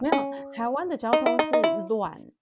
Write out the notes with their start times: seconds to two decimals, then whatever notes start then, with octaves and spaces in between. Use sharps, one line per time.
0.12 C#4
1.13 D#4
1.26 E4
1.39 D#4
1.53 D#4
1.64 E4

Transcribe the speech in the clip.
没有，台湾的交通是乱，